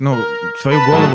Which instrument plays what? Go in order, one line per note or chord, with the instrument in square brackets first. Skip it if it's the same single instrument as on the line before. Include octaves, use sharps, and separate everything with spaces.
[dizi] A#4
[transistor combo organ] B4 [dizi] A5
[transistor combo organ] G#2 F#3 A3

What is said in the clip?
ну, свою голову,